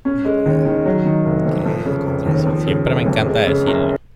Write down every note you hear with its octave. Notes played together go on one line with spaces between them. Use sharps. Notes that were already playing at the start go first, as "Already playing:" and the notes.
C#4
G#3
D#2
D#3
F#3
D#3
F1
F2
F3
C#3
F1
D#2
F3
C#3
F1
F2
G#3
C#3
F#1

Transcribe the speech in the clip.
Mira para allá. Qué contradicción. Siempre me encanta decirlo.